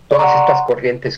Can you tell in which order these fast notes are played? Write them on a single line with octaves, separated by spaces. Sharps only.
D5 C#6 A#5 F#5 C6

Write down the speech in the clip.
todas estas corrientes